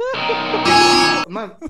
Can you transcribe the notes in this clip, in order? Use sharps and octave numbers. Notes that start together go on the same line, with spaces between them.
B1 D#3
F4 C#5 G#5 D6 E6 D#7